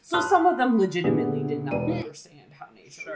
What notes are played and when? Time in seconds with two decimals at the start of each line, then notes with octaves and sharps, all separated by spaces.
0.14 A5 B5 C6 D#6 F6 F#6
1.04 A#2 D3 A3 B3 G4 G#4
1.71 E1 B4 D5 D#7